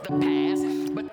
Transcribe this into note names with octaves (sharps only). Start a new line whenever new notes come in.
D3 F#4